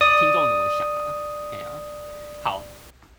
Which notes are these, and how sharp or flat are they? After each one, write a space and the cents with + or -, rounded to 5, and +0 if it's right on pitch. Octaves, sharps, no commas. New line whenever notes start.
D5 +15 D#6 +0